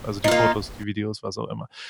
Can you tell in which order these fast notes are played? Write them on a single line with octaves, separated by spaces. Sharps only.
D#4 F4 A#3